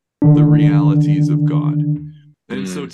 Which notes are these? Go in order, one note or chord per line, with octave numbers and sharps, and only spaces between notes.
D3 D#3 D4